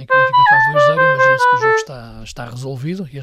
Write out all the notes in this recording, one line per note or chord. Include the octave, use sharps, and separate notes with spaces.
C5
B5
G#5
A5
D5
C5
C5
B4
A4